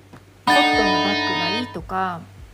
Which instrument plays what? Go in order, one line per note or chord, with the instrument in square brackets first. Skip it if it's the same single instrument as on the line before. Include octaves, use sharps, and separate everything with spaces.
[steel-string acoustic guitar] A3 D4 [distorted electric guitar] D#4 [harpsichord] F#5 G5 [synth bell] B5 A6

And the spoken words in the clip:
コットンのバッグがいいとか